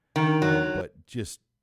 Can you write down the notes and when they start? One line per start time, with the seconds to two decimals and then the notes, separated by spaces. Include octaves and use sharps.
0.16 D#3
0.42 F#3